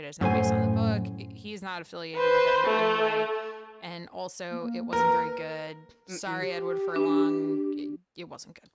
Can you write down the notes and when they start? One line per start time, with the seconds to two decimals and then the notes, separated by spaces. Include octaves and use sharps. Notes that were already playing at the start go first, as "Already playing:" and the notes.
0.21 F#2 A2 C5 G#5
2.15 B4 C5
2.65 A3
4.51 A#3
4.93 A#4 B4
6.39 G4
6.96 D4